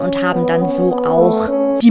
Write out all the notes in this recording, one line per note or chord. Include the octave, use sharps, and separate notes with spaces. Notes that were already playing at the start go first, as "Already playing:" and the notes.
Already playing: C#4
B3
C#4
B3
A3
C#4